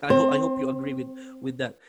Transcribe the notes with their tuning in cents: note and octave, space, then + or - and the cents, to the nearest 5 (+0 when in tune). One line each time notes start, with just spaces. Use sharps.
C4 -5 C5 +35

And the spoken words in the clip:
I, I, hope I hope you agree with with that.